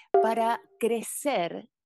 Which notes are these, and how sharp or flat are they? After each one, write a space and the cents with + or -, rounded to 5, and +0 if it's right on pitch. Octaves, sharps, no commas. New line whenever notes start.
G4 +0 F5 +10